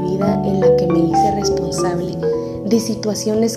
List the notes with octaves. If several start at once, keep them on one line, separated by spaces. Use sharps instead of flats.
G3
B4
E4
G5
G4
F4
A#4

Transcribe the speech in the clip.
vida en la que me hice responsable de situaciones